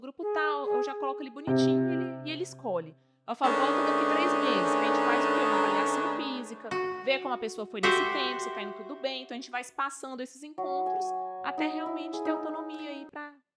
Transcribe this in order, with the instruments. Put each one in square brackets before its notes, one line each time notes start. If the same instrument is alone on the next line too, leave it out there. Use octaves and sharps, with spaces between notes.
[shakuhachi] G#4
G#4
[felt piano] C3
[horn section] D#3 A3 C#4 D4 G#4 B4
[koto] F#4
F#4 G4 C5 E5 F#5
[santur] F#3
G#5
D#4
E4
G#4
D#4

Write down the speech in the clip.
grupo tal. Eu já coloco ali bonitinho e ele, e ele escolhe. Eu falo, volta daqui três meses, que a gente faz o quê? Uma avaliação física, vê como a pessoa foi nesse tempo, se tá indo tudo bem. Então a gente vai espaçando esses encontros até realmente ter autonomia aí pra.